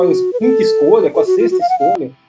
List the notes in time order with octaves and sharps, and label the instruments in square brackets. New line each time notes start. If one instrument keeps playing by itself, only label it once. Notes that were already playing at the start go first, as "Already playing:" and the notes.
Already playing: [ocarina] F#4
B4
A4
A4
F#4
F4
F#4
F5
F#5
F5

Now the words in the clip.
a quinta escolha, com a sexta escolha,